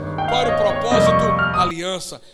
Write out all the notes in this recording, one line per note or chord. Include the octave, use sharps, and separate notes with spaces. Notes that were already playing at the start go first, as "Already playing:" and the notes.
Already playing: G1 G2 D#3 G#3 C#5
G5
F5
C#5
D#5
C#5
F2 C3 G3 A#3 D#5
C#6
C#6
F6
D#6